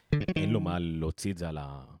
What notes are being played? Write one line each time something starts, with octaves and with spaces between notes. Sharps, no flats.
D3
G2
F#3
D#3